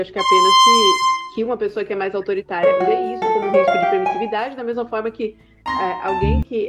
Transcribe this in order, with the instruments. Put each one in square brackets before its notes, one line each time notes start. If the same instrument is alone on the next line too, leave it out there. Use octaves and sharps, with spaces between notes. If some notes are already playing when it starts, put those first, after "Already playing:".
[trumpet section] C6
[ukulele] C#5
F#4
A4
G4
C#5
F5
G4
G#5
[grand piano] A#5 C6 A#6
A5
[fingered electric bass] D2